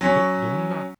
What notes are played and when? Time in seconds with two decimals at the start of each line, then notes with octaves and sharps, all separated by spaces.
0.01 F#3 C#4 B6